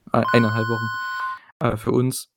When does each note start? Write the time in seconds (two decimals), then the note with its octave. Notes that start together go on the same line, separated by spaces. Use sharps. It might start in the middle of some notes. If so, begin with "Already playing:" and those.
0.25 C6 F#6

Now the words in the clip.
ei 1,5 Wochen, äh, für uns.